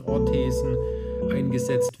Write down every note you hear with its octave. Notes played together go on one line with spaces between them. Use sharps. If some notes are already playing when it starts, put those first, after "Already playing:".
C2 B2 F#3 A3 A4
B4
B4
B4
F#2 F#3 A3 B4
B4
B4